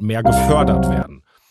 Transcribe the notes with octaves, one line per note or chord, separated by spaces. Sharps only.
C2 F5
C3 F#3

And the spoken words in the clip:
mehr gefördert werden.